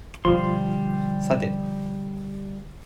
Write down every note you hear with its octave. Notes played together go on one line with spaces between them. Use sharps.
B2 D3 F3 G3 C6